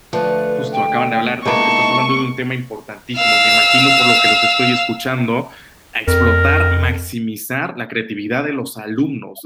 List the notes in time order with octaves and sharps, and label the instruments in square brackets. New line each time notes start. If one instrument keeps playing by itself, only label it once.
[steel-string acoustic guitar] D2 D3 A3 [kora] F3 [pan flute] B4
[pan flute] G5
[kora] G#3 A#3 B3 [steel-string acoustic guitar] D#4 E4 [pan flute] A5 [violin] C#6
[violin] F5 E6
[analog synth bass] F2 [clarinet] A#4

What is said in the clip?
Justo, acaban de hablar, estás hablando de un tema importantísimo, me imagino por lo que los estoy escuchando, a explotar, maximizar la creatividad de los alumnos.